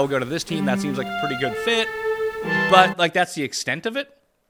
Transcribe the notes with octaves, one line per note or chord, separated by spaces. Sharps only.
G3
F5
A4
E3 G3 A#4 A5 C6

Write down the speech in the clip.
will go to this team that seems like a pretty good fit. But like that's the extent of it.